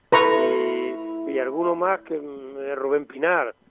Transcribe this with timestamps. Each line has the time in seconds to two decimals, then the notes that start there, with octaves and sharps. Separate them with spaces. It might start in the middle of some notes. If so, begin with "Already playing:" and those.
0.12 A3 E4 F4 A4 B4 A#5 C#6